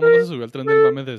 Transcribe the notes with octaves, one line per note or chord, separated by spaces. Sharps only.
A#4
A4